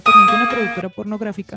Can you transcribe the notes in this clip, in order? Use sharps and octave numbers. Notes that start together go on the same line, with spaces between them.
A#3 D#6
A#3
A#3